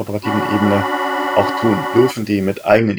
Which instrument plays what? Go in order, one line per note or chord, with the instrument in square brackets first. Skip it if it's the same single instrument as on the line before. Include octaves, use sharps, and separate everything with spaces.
[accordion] C#4 D4 F#4 B5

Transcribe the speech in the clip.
operativen Ebene auch tun? Dürfen die mit eigenen